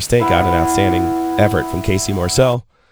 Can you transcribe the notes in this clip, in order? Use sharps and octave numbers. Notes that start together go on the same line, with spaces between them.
B3 E4 B4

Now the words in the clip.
State got an outstanding effort from Casey Morsell,